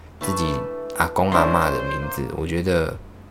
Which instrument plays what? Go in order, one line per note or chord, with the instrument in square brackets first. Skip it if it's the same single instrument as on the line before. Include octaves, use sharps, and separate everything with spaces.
[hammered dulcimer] E3 A3 [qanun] D4 B4 A5
[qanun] C#4 A#4 [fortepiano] D4 E4 C6 [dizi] C5
[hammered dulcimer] A#3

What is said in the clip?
自己阿公阿妈的名字，我觉得